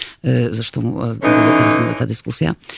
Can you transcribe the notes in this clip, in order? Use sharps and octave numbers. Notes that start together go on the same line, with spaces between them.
D3 E3 C#4 D#4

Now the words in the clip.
y, Zresztą były te rozmowy, ta dyskusja.